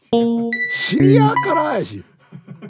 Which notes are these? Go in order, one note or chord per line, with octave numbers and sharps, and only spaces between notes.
A#3
B6
C#3
B5